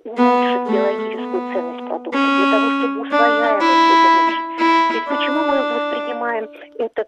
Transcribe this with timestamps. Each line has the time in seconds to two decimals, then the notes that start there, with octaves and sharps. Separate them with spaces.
0.17 B3
0.66 A3
1.14 B3
2.13 C#4
3.11 D4
3.60 E4
4.58 E4
5.07 D4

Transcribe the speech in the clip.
улучшить биологическую ценность продуктов, для того, чтобы усвояемость улучшить. Ведь почему мы воспринимаем это